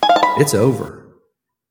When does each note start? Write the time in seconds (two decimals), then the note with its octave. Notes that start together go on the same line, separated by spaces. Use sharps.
0.03 G#5
0.09 F5
0.16 A5
0.23 B5